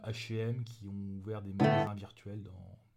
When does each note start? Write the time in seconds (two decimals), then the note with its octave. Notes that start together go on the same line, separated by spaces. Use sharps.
1.60 A2 D3 A3 B3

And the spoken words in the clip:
H&M qui ont ouvert des magasins virtuels dans,